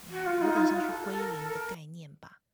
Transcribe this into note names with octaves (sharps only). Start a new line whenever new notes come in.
F#4
F4
D#4
F4
F#4
A4
A4
A#4
A4
A#4